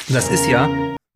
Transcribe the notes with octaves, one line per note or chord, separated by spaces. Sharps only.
E2 C#3 C#4 A#4